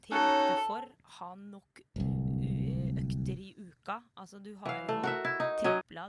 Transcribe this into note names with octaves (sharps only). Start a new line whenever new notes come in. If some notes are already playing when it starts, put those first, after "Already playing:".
C#4 D#4 F#4 A4
D1 C2
E3 F5
A3
F#4 A#4 E5
E4
D#4
F#3 C#4 D#5